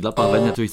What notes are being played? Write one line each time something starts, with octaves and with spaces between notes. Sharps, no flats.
C#3 G3